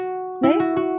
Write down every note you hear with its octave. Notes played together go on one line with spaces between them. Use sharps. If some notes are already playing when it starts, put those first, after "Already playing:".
Already playing: F#4
E4
F#4
F#4